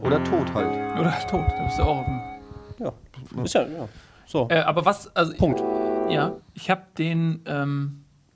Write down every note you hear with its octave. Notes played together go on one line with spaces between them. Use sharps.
F2 C3
G#2 C#4 G#4 F#5
A2 B3 E4 F#4 G4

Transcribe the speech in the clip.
oder Tod halt. Oder halt tot. Da bist du auch auf dem. ja, ist ja, ja. So, Äh, aber was, also. Punkt. Ja, ich habe den ähm,